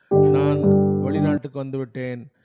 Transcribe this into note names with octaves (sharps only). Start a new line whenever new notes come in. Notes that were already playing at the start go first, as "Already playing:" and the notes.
G2 D3 G3 D4 G4
G2 D3 G3 D4
D3 G3 D4 G4